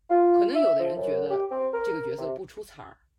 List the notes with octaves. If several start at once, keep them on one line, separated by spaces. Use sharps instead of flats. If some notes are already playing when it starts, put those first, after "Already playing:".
F4
E5
F3
F#2
G4
C4
A#4
C3